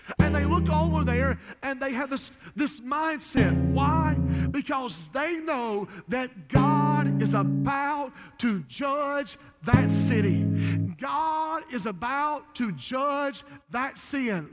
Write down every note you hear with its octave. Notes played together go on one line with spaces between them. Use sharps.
E2 E3 G3
E2 C#3 F3 C4
C#3 G3 C#4
G#2 E3 G#3 C#4